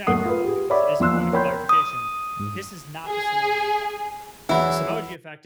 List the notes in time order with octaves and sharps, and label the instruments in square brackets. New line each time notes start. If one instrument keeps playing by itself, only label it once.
[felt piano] F#2 A3 F#5 D#6 C7
F4 B4
G4 G#4
C#5 D5 E5 F#5 B5 D6
E2 F3 A#3 C6 E6 F#6
A#4 C#5 G5 B5 C6 G6
[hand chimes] D#6
[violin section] G#4
[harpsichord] E2 F#3 [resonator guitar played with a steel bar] E4